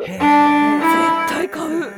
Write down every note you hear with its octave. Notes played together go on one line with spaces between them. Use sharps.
D4
E4